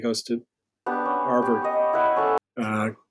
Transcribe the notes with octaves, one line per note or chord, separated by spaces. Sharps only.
B3 D4 G4
C#4
G4
C#5 D#5
E4 B4 F#5 G#5
C#4 A4 D5 A5